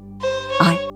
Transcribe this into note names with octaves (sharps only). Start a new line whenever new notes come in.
C5
C#5